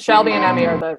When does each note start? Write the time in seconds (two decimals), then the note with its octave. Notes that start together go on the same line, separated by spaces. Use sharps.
0.09 D#4 A4
0.31 C5 F#5 C6
0.46 B2
0.60 F2 A3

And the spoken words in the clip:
Shelby and Emmy are the